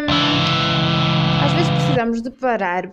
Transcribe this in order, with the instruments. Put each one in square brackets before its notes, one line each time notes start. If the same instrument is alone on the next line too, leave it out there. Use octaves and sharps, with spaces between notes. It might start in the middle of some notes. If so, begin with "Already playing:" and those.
[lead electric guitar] C#2 E3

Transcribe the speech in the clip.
hum, às vezes precisamos de parar